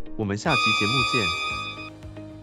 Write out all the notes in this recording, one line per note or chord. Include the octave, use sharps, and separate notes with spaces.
D6 D#6